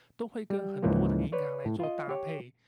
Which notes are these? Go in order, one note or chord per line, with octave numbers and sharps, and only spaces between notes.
G3
C#2 G#2 E3 F3 A#3
B4 C#5 D5
A2
F4 D#5
G4 C#5